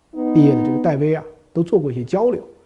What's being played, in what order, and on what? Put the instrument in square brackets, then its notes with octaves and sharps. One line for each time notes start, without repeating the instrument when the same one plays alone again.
[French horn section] B3 D#4